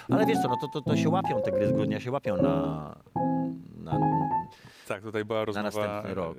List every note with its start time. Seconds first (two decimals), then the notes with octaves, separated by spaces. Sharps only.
0.09 C3 F#3 A3 C#4
0.22 G#5
0.34 F#5
0.47 A5
0.86 A2 E3 C4
1.24 G#5
1.34 C5
1.43 C#5
1.53 C5
1.62 C3 D#3 A3 C4
2.25 C5
2.39 D#3 G#3 C#4 C#5
3.15 E3 C4 G#5
3.92 D#3 G#3 C4 G#5
4.02 G#5
4.11 A5
4.21 G#5
4.31 A5